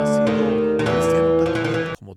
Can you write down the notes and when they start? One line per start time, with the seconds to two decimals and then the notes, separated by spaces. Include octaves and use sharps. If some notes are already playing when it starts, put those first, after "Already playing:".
Already playing: D2 D3
0.27 D#2 D#3
0.79 D#3
0.86 E2 E3
1.46 F3
1.55 E3
1.64 D#3
1.74 E3